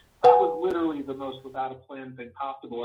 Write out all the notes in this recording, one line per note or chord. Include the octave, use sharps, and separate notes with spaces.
B4 F#5 G#5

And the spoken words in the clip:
that was literally the most without a plan thing possible.